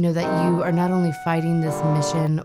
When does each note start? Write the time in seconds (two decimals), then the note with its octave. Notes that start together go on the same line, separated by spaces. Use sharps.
0.21 F#2 C3 D#3 G#3 C4 D#4
0.65 F#5
1.64 A#2 D3 G3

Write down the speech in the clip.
know that you are not only fighting this mission